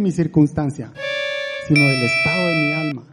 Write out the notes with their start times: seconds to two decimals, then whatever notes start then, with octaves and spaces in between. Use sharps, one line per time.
0.97 C#5 D5
1.76 E5 D7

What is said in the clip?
mi circunstancia, sino del estado de mi alma.